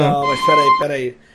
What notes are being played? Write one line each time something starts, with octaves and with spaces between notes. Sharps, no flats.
C6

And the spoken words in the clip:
Não, mas peraí, peraí.